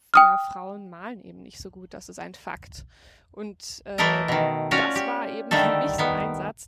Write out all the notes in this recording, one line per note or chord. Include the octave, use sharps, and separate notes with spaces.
G5 D#6 F6
E3 A3 E4 A4 A#4 D#5
B2 D#3
C#4 F4 F#4 C#5 D5
G4
D3 D#3 G3 A3 A4
D#3 B3